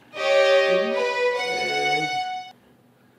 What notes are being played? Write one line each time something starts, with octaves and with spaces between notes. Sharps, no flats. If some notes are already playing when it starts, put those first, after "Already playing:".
G4 C#5 D#5
B4
F#5